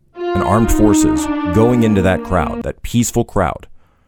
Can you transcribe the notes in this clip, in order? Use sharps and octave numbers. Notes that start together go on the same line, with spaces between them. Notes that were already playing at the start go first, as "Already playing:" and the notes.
F4
D#4
D4
A#3
A#3